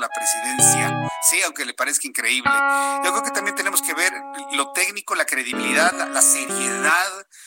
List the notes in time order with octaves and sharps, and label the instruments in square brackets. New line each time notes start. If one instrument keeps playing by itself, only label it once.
[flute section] E5 [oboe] G#5
[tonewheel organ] B2 D#3 D5 [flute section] G4 [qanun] G5
[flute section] E5 F#5 B5
[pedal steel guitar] C#4 F6
[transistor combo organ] G#3 B3 D4 E4 A4 F6
C#4 D#5
G3 F4 G4 D5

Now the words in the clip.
la presidencia. Sí, aunque le parezca increíble. Yo creo que también tenemos que ver lo técnico, la credibilidad, la, la seriedad